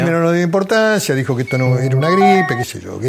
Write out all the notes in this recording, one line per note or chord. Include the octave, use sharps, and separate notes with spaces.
C#7
C3
C#6
F#5
A#6